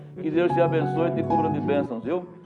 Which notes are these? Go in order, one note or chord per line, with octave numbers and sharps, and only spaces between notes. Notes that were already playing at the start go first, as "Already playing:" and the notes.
F#3
B3
C#3 G#5
C#3
F#3 F#5
B3 E5
G#2
G#2 G#5
D#3
F#3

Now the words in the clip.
Que Deus te abençoe e te cubra de bênçãos, viu?